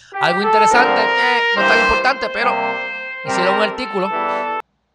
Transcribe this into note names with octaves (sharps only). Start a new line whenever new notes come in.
G4
A4
G2 D3 F3 C4 A#4
G2 E3 G3 A#3 C5
C5
C3 G3 A#3
C3 G3 C4 A#4
A4
E2 E3 G3